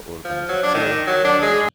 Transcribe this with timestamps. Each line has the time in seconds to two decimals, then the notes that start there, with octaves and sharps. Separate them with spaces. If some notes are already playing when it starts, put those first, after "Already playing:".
0.25 F3
0.49 F#3
0.63 D4
0.74 D#3
1.07 F#3
1.24 D4
1.42 G#3